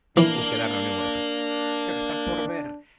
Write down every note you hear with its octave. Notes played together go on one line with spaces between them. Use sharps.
E3 A#3 D4